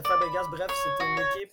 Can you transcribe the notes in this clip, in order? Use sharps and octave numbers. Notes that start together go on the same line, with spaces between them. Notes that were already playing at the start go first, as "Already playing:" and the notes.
D5
B5
C#5
F#4
C#5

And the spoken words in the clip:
as Fabregas. Bref, c'est une équipe